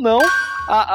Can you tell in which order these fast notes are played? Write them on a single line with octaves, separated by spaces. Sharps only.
G6 C#6 F#6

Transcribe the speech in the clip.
não a,